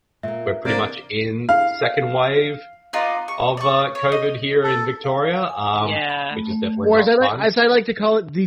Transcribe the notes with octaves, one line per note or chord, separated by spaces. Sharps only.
A#2 A#3 E5
C3 E3 A#3 D4
F5
B3 D#4 F4 D5
C#6
D5 C#6
C#5
D#5
A4
F5
G#5
B5
A3
A3
F5